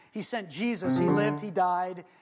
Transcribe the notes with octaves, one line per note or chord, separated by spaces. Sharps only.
C3
F3
D3